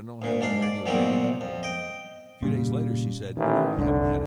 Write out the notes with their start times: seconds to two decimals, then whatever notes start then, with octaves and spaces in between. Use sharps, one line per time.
0.22 D2 A#2
0.41 G#2 D4 F5
0.62 D5
0.86 E2 A#2 F#3 G3 C4 D#4
1.41 F2
1.63 D#5 G5
2.43 A#2 C#3 G3
3.37 A1 D#3
3.77 F1 C2 D3